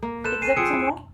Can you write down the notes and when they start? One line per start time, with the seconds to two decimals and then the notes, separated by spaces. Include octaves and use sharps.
0.03 A#3
0.24 A4 B4 C5 F#6 E7
0.42 C#4 A4 C7 D#7
0.56 F3 C4 G#4 E6 C#7 D7
0.73 E4